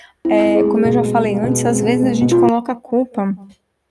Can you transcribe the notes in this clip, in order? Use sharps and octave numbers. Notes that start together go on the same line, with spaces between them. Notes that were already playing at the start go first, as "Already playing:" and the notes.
C4 E4
C4
G#4
G#3
B2
G#3
G#3
B2
C4
B2
G#3
B2
F4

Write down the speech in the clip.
é, como eu já falei antes, às vezes a gente coloca a culpa